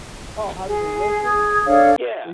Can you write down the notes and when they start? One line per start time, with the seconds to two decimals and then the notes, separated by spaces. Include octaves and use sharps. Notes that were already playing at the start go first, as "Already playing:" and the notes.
0.66 G#4
1.24 G#4 D#6 G#6
1.65 D4 A4 C#5 F5